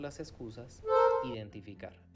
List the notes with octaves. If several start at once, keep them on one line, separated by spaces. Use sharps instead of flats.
A4 A#4 C5